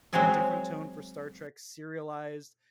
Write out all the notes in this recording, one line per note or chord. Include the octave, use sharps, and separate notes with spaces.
F#3 G#3 C4 F#4 G#4 E5